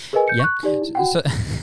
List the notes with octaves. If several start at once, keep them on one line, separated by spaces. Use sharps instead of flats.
G#4 A#4 B4 D#5 G#5
G6 C#7
C#6 F#6
D#4 G4 D5
E4
F#4 F#5 G5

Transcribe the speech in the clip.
ja. Så, så,